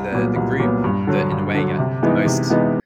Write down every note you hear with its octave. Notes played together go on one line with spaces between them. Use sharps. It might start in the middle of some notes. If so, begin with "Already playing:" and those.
Already playing: C2
A#2 F#3 B3
C2
A#2 F#3 B3
G2
D3 F#3
G2
D3 F#3
C3
E3 G#3 B3 D#4
C3
E3 G#3 B3 D#4